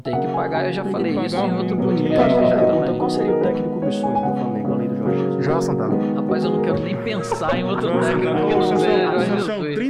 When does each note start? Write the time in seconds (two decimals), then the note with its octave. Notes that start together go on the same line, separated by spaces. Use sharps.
0.05 E5
0.13 C#3 F#3 A#3 F#5
0.34 G#5
0.54 C#3 F#3 A#3 G#5
0.95 A#2 G#3 B3
1.36 A#2 G#3 B3 F#5
1.78 B2 F#3 B3
2.10 D#5
2.18 B2 F#3 B3 E5
2.38 D#5
2.59 D#3 F#3 B3 D#5
3.00 D#3 F#3 B3 F#4
3.14 G#4
3.27 A#4
3.41 D#3 G#3 B3 B4
3.82 D#3 G#3 B3 C#5
4.03 G#5
4.15 G#5
4.23 C#3 G#3 B3 F#5
4.65 C#3 G#3 B3
5.05 C#3 F#3 A#3
5.47 C#3 F#3 A#3
5.88 D#3 G#3 B3
6.29 D#3 G#3 B3 F#4
6.42 G#4
6.57 A#4
6.70 A#2 A#3 C#5
7.11 A#2 A#3
7.52 B2 F#3 A#3
7.93 B2 F#3 A#3 A#4
8.33 D#3 A#3 F#4
8.55 F#4
8.74 D#3 A#3 G#4
9.16 B2 G#3 B3